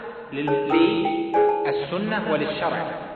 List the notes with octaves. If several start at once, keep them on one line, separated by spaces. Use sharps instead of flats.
G#4 C#5 A5
E4 A#4 B4 G5 D#6
G5
G#4 B4 C5 D5 G#5
A5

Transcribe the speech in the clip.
للسنة وللشرع